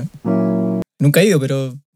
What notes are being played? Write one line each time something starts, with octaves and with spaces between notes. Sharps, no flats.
A#2 F#3 A#3 C#4 E4